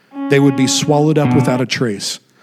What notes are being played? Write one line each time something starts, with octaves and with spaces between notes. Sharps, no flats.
C#4
B2 D4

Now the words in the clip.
they would be swallowed up without a trace